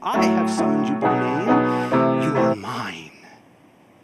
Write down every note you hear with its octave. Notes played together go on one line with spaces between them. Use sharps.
A2 F#3 A3
A2 F#3 A3
B2 F#3 B3 D#4 G#4
B2 F#3 B3 D#4 G#4
C3 E3 A3 C4
C3 E3 A3 C4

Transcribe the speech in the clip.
I have summoned you by name. You are mine.